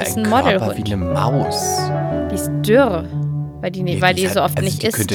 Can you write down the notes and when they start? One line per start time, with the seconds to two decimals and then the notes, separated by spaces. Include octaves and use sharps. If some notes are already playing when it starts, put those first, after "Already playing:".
Already playing: F#4 F#5
0.10 G#2
0.45 E3
0.77 E2
1.02 C#5
1.11 D3 D5
1.23 E5
1.33 F#5
1.45 F#2 G#4 G#5
1.62 F#4 F#5
1.78 D3 F#4 F#5
1.90 D5
1.94 E4 E5
2.11 E2 D4 D5
2.44 D3
2.78 E2
3.12 D3
3.45 D2
3.79 D3
4.12 F#2
4.46 D3